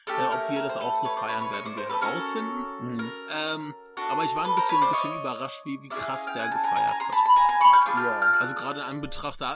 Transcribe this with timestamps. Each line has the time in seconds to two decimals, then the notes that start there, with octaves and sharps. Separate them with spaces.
0.07 A3 C#4 G4 A4
0.32 A#4
0.56 A#4
0.69 C5
0.80 A4 B4
1.05 B4 C#5
1.17 C5 D5
1.29 B4 C#5
1.41 B4 C#5
1.53 C#5 D#5
1.65 C5 D5
1.77 A#4 C5
1.89 A4 B4
2.02 C#4 F#4 A4 A#4
2.99 A#4
3.97 D4 F#4 A4
4.45 A4 B4
4.57 A#4 C5
4.69 B4 C#5
4.82 C5 D5
4.93 C#5 D#5
5.90 A#3 C#4 E4 G#4 D5 E5
6.15 D#5 F5
6.27 F5 G5
6.40 F#5 G#5
6.52 G5 A5
6.63 G#5 A#5
6.76 G#5 A#5
6.88 G#5 A#5
7.00 A#5 C6
7.12 A5 B5
7.25 B5
7.36 G#5 A#5
7.49 G#5 A#5
7.61 B5 C#6
7.73 F6 G6
7.86 D4 F4 G#4
7.97 F6 G6
8.22 F6 G6
8.33 E6 F#6